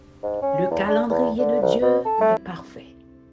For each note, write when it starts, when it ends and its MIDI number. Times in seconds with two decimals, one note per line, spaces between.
0.23 0.39 44
0.42 0.70 61
0.71 0.82 40
0.88 1.01 62
1.10 1.29 40
1.39 1.58 50
1.62 1.74 36
1.82 1.98 47
2.05 2.18 69
2.21 2.34 57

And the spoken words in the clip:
Le calendrier de Dieu est parfait.